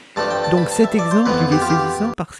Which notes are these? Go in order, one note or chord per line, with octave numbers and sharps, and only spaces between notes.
G2 F3 A3 D4 A5
G5
A5
B5
A5
E5
D5
C5
F2 E3 B3 B4
G4
F4
G4